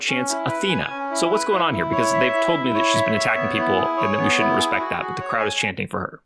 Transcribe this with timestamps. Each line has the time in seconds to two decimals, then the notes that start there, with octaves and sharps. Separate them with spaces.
0.08 C#4
0.29 E4
0.49 B4
0.69 G#5
0.90 C#4
1.11 E4
1.31 B4
1.51 E4
1.72 E4
1.92 C#5
2.13 E5
2.33 E4
2.54 E4
2.75 C#5
2.95 E5
3.15 C#5
3.36 B3
3.57 E4
3.77 G#4
3.97 C#5
4.18 B3
4.38 E4
4.58 G#4
4.80 F#4
5.00 F#4
5.20 C#5
5.40 G#5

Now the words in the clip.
chants Athena. So what's going on here? Because they've told me that she's been attacking people and that we shouldn't respect that, but the crowd is chanting for her.